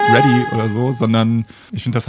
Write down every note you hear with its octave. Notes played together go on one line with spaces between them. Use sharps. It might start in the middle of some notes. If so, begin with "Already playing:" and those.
Already playing: G#4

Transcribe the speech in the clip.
ready oder so, sondern ich finde das